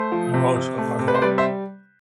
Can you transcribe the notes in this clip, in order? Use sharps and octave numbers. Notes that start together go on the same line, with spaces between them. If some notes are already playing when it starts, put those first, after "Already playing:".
Already playing: A3 C5
F3
C3
C3
A3
C3
B4
C5
G3 B4 D5
C5 E5